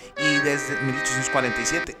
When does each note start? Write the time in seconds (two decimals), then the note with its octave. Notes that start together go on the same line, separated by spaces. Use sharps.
0.16 C4 D#4 G4 C#5
0.92 D#5